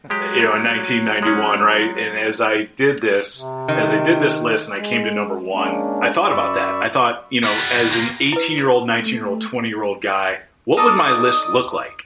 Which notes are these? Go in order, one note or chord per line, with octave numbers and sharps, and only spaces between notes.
F#3 G#3 G4
G#3 C#4
C3
D#3
G#3
G#3 A#3 C#4 D4
F#2 D5 B5 C#6 E6
G3 B3
C3 A#3
E4 B4
A3
D#4 A4 D5 D#6